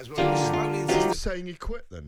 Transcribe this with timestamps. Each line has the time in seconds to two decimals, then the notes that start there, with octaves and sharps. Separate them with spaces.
0.18 D3 G3 A#3 F4
0.53 F4
0.88 F#3 A#3 D#4 F4 G4